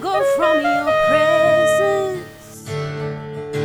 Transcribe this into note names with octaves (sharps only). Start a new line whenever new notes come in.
D#5
C#5
D#5
F5
D#5